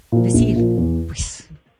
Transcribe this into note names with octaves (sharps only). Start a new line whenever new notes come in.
A#2 F3
A#1
A#2 F3
E2